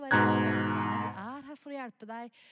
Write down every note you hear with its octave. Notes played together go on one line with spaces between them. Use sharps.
G#2 B2 A#5 F#6 G#6